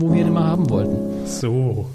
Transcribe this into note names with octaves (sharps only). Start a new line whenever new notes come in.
G#1 G#2 F3 G#3 C#4
G#1 G#2 F3 G#3 C#4